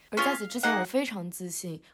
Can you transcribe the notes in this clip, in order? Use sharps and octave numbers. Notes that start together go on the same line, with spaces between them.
C#4 F4 G#4 F5
A#3 D#4 G#4 F#5